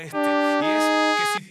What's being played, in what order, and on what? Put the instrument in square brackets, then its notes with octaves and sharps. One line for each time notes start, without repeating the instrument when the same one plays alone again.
[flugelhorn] D4 [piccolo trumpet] G4
[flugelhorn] D#4 [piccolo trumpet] G#4